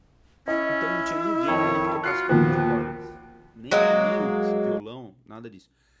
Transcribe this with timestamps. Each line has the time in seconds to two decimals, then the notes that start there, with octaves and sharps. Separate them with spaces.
0.48 C#4 E4 D#5
1.48 F2 D#3 C#5
2.04 F4 F#4 F#6 C7 C#7
2.29 D#2 A#2 D#3 F3 B3
3.71 F#3 G#3 A#3